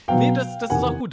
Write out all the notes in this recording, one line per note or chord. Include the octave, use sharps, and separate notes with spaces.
B2 F#3 B3 F5 G5
E2 C3 D#3 F#5 G#5